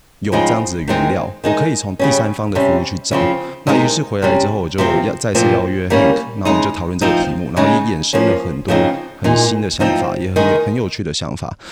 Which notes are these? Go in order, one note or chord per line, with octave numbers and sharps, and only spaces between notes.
C#3 F3 G#3 C4 D#4
D#3 G#3 C4 D#4
D#3 G#3 D#4
C#3 G3 C#4
C3 G3 C#4
C#3 F3 C4
C3 D#3 G#3 C4 D#4
C3 G3 C#4
C3 F3 C4
A#2 F3 C4
D#3 G3 A#3 C#4
C#3 G#3 D#4
F3 C4 D#4
C#3 G#3 D#4
F3 A#3 C#4
C#3 F3 C4 D#4
A#2 G#3 D#4
F3 C4 D#4
D#3 G#3 D#4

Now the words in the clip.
有这样子的原料，我可以从第三方的服务去找。那于是回来之后，我就要再次邀约 Hank，然后我们就讨论这个题目，然后也衍生了很多很新的想法，也很有很有趣的想法。